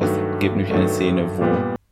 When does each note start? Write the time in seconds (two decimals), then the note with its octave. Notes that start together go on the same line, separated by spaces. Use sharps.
0.01 G2 D#3 F#3 A3
0.71 G2 D#3 F#3 A3
1.41 A#2 G3 B3